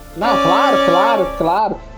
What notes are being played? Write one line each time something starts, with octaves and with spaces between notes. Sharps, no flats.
C#4 D5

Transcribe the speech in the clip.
não, claro, claro, claro.